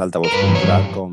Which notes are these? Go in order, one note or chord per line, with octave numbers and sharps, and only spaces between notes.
A#4
G2 B4
E3
C#5
G2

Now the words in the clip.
Altavoz Cultural con